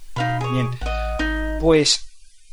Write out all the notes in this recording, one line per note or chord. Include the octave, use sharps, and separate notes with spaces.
B2 D#4 F5 B5
G#4 C#5
A1 D#5 F#5
G#1 D#4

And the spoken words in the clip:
bien, pues